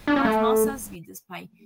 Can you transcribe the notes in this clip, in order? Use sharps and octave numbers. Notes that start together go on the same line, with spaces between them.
D4
C#4
A3